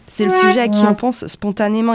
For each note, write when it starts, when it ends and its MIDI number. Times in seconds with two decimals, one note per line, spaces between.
0.23 0.51 66
0.62 0.90 56